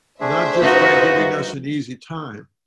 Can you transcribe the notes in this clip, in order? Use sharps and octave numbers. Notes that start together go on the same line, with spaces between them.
A3 D4 G#4 C5 E5
F#2 C#3 D#4 F4 F#4 B4